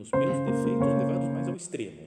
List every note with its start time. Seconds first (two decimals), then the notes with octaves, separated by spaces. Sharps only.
0.13 C#3 C5
0.30 C#3
0.47 A#3
0.64 A#3
0.80 C#3 C#5
0.97 A#3